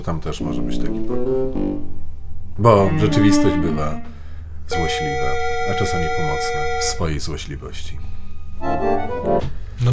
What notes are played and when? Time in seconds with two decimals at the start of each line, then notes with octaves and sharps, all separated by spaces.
0.40 A#1
0.87 A2
1.09 B2
1.25 C3
1.54 G1
2.74 D#3
3.09 D4
3.64 A#3
4.71 A#4 F#5 B6
8.62 A2 D#3 C#4 F4 E5 A5
8.80 A3 A#3 D4 G4 A5
8.97 D2 F#5
9.09 F2 B4
9.21 C#3 F3 G3 A3